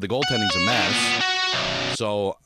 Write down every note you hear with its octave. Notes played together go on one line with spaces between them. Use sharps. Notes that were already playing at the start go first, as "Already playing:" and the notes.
F#5
C#5
D3 D#3
A#2 B3
F#4
B1 F#2